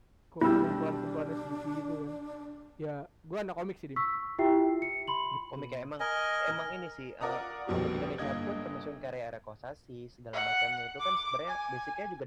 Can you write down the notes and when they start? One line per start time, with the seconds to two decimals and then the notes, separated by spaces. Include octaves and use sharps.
0.41 B1 G3 D4 E4 E6
3.96 C#6 E6 B6
4.38 E4 F4 G4 E5 G5 C7
4.82 C#7
5.08 B5 C6 F#7
6.00 A#4 D#5 G#5
7.21 F4 A#4 D5 F#5 A#5 D#6
7.67 A#1 F2 B2 F#3 G3
8.18 G1 D3 A#3 D#5 G#6
10.33 F#5
11.00 D6
11.47 G#5